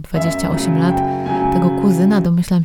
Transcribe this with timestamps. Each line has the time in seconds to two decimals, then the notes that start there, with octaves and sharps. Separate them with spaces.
0.16 F#2 E5
0.52 C#3 F#3
0.89 F#2 G5
1.26 C#3 F#3 G#5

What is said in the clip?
28 lat. Tego kuzyna domyślam